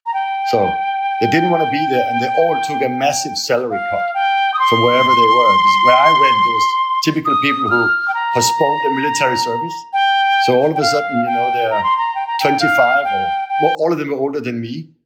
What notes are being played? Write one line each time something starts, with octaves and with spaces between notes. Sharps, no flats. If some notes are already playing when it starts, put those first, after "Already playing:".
A#5
G5
F5
G5
D#6
C6
D#6
D#6
F6
G5
A#5
G5
G5
F5
G5
A#5
C6
A#5
G5
A#5
G5
F5
G5
G5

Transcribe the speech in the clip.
So they didn't want to be there and they all took a massive salary cut from wherever they were. Because where I went, there was typical people who postponed their military service. So all of a sudden, you know, they're 25 or all of them are older than me.